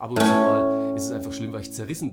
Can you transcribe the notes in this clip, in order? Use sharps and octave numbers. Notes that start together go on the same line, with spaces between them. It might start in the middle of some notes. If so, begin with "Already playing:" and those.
A2 C#4